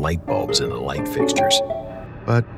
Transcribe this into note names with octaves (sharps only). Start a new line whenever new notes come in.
D4 C#5 F5
G#4 A#4
D4 C5
C#4 D4 F#4 A4
C#5 G5
E5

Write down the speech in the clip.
light bulbs in the light fixtures. But